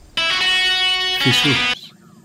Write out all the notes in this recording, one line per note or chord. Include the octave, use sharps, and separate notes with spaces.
E4
F#4
F#4
C#4
B3
A#3
B3